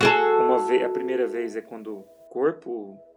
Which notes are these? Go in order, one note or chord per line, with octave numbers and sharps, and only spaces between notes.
F#4 G#4 A4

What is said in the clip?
Uma vez, a primeira vez é quando o corpo